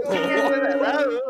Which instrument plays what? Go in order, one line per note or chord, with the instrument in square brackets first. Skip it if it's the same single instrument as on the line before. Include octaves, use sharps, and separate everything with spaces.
[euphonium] C#4 [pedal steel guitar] D4 A#4 D#5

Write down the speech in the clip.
Aku tak tahu.